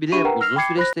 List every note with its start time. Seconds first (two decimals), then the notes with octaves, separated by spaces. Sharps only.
0.12 D4 G4 E5 B5 C#6 D#7
0.24 A#4 B4 F#5 G5 A#5
0.41 E6 F6 A#6 C7 F7
0.56 G5 B5 D6 G#6 C7 C#7
0.77 C5 B5 F#6 A#6